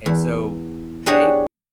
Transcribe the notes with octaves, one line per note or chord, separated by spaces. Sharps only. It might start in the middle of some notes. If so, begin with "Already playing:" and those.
E2
D4 G4 G#4 C#5 F#5 A#5